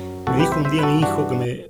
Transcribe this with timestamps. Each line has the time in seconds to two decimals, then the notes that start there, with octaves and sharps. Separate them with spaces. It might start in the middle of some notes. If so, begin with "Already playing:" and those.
Already playing: F#2 F#3
0.27 C2 C3 E3 F#4 A4
0.40 G4 B4
0.52 C5 E5
0.65 C5 E5
0.79 B4
0.83 F#4 A4
1.02 G2 E3 D4 F#4